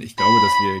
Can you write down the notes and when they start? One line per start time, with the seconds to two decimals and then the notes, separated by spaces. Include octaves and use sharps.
0.18 B5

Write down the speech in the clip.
ich glaube, dass wir